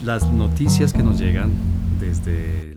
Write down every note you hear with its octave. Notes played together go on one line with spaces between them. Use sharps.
D#2 E3
G2 D3 F#3
E1 A#1 F2 A3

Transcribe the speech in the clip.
las noticias que nos llegan desde